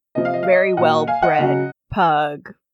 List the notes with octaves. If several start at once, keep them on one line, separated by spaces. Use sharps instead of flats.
C3 F3 D#5
F5
D#5
F5
D#5
A#2 F#3 D#5 F#5
F5 G#5
D#5 F#5
C#3 F#3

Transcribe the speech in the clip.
very well bred pug,